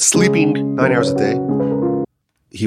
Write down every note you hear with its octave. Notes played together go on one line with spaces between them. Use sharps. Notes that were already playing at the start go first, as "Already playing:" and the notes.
C#3 G#3 C#4 G#4
C#3 F#3 C#4 A#4
B4
C#5
B4
F#4
C#3 G#3 C#4 G#4
B4
A#4
F4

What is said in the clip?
sleeping nine hours a day. He